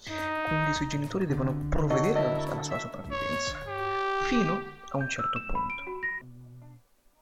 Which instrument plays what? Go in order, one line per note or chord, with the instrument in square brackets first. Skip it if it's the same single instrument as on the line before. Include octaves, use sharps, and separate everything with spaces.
[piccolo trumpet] D#4
[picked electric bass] D3
[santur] F#3 A4 C6 [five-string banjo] D#4 D#5
[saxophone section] E4 A#4 [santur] A4 [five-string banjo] D#5
[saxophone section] E5
[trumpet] C#5
G4
[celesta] G6
E6
E7
B5
D7
F#4
A#6